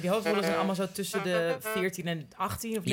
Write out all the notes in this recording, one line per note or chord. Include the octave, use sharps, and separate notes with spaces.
E3
G3
E3
A3
G3
A3
C4
A3